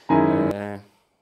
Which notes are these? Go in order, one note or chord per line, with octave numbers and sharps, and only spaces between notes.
F#2 D#3 G#3 C#4 E4 G#5 A#5